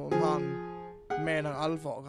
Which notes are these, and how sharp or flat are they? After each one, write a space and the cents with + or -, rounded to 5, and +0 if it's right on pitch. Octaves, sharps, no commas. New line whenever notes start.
F3 +0 G#4 +0
G#4 -40 F#5 +0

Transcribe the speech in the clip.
om han menar allvar,